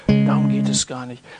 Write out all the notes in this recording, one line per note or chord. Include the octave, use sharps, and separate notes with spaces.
C#3 G#3